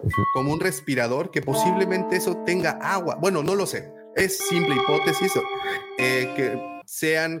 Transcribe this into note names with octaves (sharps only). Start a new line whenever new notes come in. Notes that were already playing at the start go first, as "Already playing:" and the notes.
C#6 B6
A3 D#4
G4 C#6
D4 F4 C5 D#7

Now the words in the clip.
Como un respirador, que posiblemente eso tenga agua. Bueno, no lo sé es simple hipótesis, eh, que sean